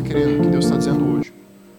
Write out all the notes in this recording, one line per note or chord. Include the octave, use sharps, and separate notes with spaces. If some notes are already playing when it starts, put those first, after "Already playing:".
Already playing: C2
D3 A4
F3
A#3
D2